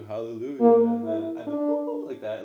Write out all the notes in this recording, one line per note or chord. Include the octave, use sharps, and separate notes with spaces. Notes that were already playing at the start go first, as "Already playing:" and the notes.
A#3
E4
D4